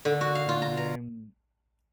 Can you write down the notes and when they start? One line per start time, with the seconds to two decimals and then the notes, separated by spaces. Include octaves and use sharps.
0.05 D3
0.21 F#4
0.35 F5
0.49 F4
0.62 A#5
0.77 A#5